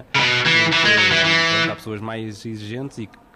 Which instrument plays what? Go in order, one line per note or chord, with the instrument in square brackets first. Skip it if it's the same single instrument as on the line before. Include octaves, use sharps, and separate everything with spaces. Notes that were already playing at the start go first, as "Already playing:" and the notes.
[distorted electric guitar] C#3
B2
E3
E3
G#3
F#3
E3
E3